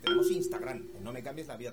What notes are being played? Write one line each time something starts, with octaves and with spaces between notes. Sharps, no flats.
F4 F#4